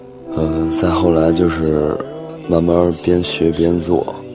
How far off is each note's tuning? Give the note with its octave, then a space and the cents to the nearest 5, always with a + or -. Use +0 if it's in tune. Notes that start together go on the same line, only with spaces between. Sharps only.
C4 -25 E4 -20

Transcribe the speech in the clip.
嗯，再后来就是慢慢边学边做，